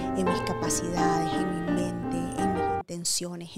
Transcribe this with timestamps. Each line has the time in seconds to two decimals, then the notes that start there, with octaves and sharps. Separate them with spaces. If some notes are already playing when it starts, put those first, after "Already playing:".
Already playing: F#2 D#3 F#3 C4
0.26 A#2 A4 C5
0.61 A3 D4 D#4
0.97 D3 D#4 G4
1.32 A3 D4 D#4
1.68 A#2 D4
2.03 A3 C4
2.38 F#2 D#4 G4
2.55 G4 A#4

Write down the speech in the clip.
en mis capacidades, en mi mente, en mis intenciones,